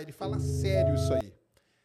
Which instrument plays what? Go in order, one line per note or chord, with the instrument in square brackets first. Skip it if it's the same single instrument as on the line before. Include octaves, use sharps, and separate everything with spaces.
[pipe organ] F2 A2 C#3
[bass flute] E5